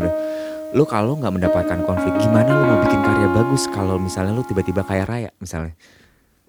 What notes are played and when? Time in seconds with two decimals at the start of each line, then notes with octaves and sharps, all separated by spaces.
0.01 D#4
1.44 D#4
1.62 D#4
1.79 D#4
1.97 C#4
2.15 D#4
2.32 D#4
2.50 F4
2.64 C#4
2.68 D#4
2.86 C#4
3.04 F4